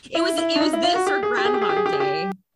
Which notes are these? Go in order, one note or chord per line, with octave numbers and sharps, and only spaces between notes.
E4
E4
D4
D#4
E4
F4
F#4
G4
G#4
G4
G#4
G4
G#4
G4
G#4
G4
G#4
G4